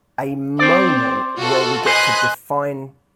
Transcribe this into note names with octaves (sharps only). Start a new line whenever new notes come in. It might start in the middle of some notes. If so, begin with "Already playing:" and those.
C4 C5 D5
F4 F#4 A4
B4 C5 D#5 G#5 F#6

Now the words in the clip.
a moment where we get to define